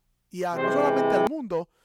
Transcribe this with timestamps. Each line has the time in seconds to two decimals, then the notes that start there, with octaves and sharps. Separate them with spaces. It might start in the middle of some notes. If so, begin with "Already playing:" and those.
0.55 C3 E3 G#3 C5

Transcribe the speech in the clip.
Y a, no solamente al mundo,